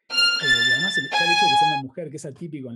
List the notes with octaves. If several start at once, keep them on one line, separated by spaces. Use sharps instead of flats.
F6
A6
G#5